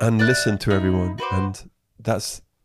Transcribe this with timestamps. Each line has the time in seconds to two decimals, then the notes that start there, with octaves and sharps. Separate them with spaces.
0.19 D5 E5 F#6
0.70 D#4 E4
1.18 F#4 B4 C5 D6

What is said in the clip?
and listen to everyone. And that's